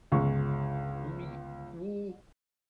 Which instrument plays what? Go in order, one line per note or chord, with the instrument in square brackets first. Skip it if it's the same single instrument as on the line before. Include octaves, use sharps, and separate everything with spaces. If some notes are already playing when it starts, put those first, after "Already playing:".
[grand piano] G1 C#2 G#3 C#6